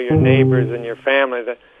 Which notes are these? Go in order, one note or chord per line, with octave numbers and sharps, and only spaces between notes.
D#3
G#2
C3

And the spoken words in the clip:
your neighbors and your family that,